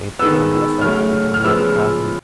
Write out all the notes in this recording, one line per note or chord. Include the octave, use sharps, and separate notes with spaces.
D#3 G#3 B3 E6
C#3 F#3 A3 F6
F6
C#3 F3 G#3 B3 E6